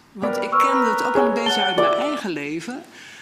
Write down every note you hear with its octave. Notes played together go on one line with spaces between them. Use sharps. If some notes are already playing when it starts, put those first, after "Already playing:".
G3 B3 A#4 B4 D5
A#4 B4 C#6 E6 F6
G#4 C#5
F#5 A5 G7
D5 E5